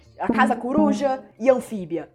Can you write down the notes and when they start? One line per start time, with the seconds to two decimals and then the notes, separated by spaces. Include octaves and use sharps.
0.29 A#3
0.34 A3
0.77 G#3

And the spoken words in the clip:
A Casa Coruja e Anfíbia.